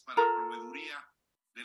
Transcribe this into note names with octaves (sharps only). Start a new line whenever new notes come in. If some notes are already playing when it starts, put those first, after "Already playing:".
F4 A4 A#4 A#5